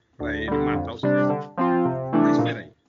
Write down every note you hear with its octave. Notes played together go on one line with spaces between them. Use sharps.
D2
D3 G3
F2
C3 G3 D4
D3
F3 C4 F4
C3
E3 A3 D4
A#2